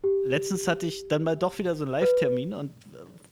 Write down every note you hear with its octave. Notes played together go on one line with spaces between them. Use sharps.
G4
B4